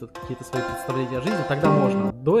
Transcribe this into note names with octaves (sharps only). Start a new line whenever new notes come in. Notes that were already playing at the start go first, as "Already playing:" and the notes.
F3
C4 F4
F3
C4 F4
D#3 G3